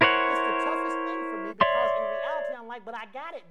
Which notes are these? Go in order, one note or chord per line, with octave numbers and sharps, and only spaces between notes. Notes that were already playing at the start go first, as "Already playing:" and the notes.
E4 A#4 C5 C#5 F#5
C#5 D5 E5 C6